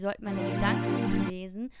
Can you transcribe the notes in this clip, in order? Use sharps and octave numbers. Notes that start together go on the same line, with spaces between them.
A#2 G3 D4 F4